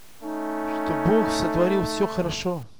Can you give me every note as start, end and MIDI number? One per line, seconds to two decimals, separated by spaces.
0.22 2.45 57
0.22 1.89 61
0.22 2.02 63